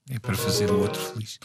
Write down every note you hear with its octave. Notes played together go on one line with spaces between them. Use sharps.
B2
B2 D#3
E3 G#3
G#3 B3
D#3 F#3